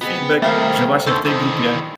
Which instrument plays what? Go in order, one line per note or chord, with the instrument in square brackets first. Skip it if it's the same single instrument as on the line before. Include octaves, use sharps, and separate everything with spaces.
[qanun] B2 G#3 C4 [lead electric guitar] B3
[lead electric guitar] D#3 G3 [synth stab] A3 A#4 F5 [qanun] C4 A4
[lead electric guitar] D2 [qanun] D4 D#4 D5 [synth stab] A4 C5
[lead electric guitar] D#3 E3 [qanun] C6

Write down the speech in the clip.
feedback, że właśnie w tej grupie